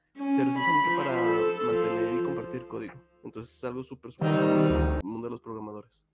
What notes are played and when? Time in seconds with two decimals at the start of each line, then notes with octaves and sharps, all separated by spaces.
0.17 C#4
0.58 B5
0.88 F3
1.28 A4
1.73 F3
4.21 D#3 G3 C4 D#4
4.70 D2